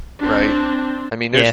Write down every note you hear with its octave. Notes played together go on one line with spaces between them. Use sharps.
C4 D4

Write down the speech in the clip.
right I mean, there's Yeah.